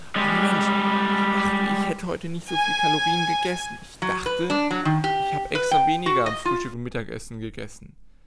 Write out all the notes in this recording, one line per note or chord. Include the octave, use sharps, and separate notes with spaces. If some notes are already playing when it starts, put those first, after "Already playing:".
G3 G#3
G#5
F#3
B4
D4
F#3
D#3
G4
B4
G5
F#4
D#5
F4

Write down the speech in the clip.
ah oh Mensch, ich dachte, ich hätte heute nicht so viel Kalorien gegessen. Ich dachte, ich habe extra weniger am Frühstück und Mittagessen gegessen.